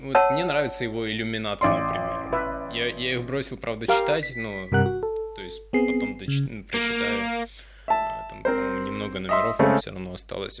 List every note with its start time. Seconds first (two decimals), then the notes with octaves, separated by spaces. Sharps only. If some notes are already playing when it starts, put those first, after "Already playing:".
0.15 C#5 F#5 A5 E6
1.61 A1 D5 C6
2.33 B4 E5
3.88 G4 A#4 F5
4.23 B6
4.72 G2 C3 G3 A#4 F#5 F#6
4.86 F#4
5.03 A4
5.73 B3 C4 G#4 C7
6.28 C#3
6.74 A#3
7.88 E5 A5
8.45 C4 A#4 C5
9.29 D#5 E5 C6
9.59 C#3 G#3 A3 C4 C#4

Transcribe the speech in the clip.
Вот мне нравятся его иллюминаты, например. Mm-hmm. Я, я их бросил, правда, читать, но... То есть потом доч... прочитаю. А, там, по-моему, немного номеров им все равно осталось.